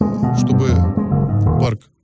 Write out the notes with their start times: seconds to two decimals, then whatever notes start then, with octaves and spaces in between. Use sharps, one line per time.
0.01 G#3
0.23 B2
0.37 G3
0.51 G2
0.68 F2
0.83 G2
0.97 G#3
1.11 F#1
1.28 G#2
1.46 D#1